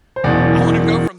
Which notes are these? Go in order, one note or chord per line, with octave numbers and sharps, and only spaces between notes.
C5
F#1 E2 B2 D5